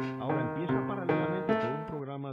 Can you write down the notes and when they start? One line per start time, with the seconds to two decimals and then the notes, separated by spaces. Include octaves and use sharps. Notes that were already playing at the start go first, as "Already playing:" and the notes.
Already playing: C3
0.29 D#3
0.69 C3
1.09 D#3
1.49 A3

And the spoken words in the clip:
Ahora empieza paralelamente todo un programa